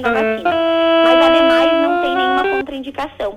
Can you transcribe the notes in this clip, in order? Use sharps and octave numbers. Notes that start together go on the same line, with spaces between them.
A#3
A3
F4
E4
F4
F#4
G4